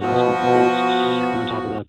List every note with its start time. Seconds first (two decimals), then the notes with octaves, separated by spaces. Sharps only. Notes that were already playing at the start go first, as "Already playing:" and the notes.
Already playing: F3 B3 F#4
0.12 B2
0.43 B2
1.03 B2